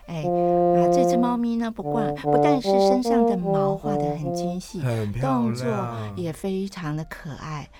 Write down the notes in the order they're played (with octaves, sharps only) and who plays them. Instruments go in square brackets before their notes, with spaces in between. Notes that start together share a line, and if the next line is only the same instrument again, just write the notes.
[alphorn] F3
D3
D3
G3
A#3
G3
D3
F3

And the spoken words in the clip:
哎啊，这只猫咪呢，不光不但是身上的毛画的很精细，很动作，也非常的可爱。